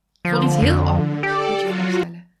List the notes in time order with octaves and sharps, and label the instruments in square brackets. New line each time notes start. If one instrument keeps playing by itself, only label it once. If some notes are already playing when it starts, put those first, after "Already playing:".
[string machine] D3 [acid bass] F3
[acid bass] F2
[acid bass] G4 [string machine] A4 D5
[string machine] F#3 F4 F#4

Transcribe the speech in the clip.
Voor iets heel anders, moet je je voorstellen.